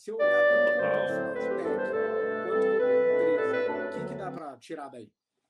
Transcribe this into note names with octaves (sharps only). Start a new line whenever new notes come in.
B2 G3 D4 D5
G2 F#3 B3
F#2 D3 G3 C5
A2 F#3 C4
D2 D3 A3 C4 B4
G4
F#2 E3 G3 B3 D4 A4
C5
G2 D3 A3 D4 A4
B2 A3 D4
G2 E3 G3 C4
B2 A3 C4 B4
B2 A3 D4
A2 G3 C4 A4
B4
F#2 F#3 A3 D4
D2 D3 F#3
C4